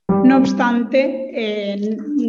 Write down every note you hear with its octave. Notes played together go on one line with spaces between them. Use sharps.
G3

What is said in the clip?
No obstante, eh,